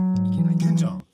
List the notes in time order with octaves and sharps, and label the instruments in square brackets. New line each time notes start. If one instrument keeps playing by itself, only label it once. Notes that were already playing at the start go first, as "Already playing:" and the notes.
Already playing: [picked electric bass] F#3
[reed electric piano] G#2
E3
E3